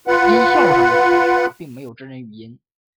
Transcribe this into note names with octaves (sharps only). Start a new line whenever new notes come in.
F4 B4 F#5